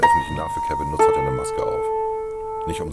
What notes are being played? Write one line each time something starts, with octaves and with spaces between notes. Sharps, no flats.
A#5
A4